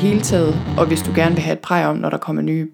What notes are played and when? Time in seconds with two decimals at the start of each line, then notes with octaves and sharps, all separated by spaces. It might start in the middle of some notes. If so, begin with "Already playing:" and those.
Already playing: D3
0.10 G2 B2 G3
0.29 F#2 B2 F#3
0.48 E2 D3
0.67 F#2 D3
0.86 F#2
1.05 F#2
1.24 D3 E3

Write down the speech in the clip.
hele taget, og hvis du gerne vil have et præg om, når der kommer nye